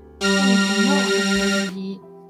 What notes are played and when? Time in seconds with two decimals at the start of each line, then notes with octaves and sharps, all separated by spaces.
0.21 G3 F6 A#6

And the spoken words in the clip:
清野くんも私と同じ